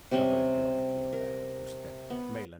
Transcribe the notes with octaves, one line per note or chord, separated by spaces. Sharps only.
C3 G3 C4 C#4
A#4
B3